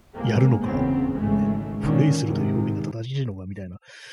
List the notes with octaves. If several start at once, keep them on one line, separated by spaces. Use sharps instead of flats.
C2 G#3 A#3 C4
F#1 E2 A#2 C#3 B3 C4
G#1 C#3 E3 G#3 A3
A#2 D3 D#3 C#4
G#2 C3 D#3